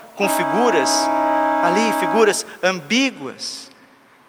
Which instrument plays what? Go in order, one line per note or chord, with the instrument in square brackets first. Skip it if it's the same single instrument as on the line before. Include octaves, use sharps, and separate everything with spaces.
[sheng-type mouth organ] C#4 D#4 E4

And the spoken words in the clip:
com figuras ali, figuras ambíguas,